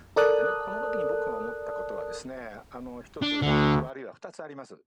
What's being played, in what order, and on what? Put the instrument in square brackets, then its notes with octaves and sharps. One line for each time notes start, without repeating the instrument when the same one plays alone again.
[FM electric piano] A4 A#4 D5 A5 D#6 F#6
[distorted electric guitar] D4
[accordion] D2 [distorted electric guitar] D3